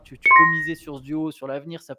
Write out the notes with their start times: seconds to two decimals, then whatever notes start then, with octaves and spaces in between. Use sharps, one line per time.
0.26 C#7
0.31 C6
0.36 A#6